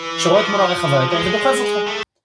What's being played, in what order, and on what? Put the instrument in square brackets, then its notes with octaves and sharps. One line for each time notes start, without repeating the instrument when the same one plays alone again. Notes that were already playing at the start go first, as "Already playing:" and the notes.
Already playing: [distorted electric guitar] E3
F3
G#3
A3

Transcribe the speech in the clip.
שרואה תמונה רחבה יותר ודוחף אותך.